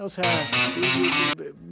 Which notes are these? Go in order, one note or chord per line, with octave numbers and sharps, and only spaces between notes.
A#2
B2
C3
D3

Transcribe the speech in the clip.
O sea, eh,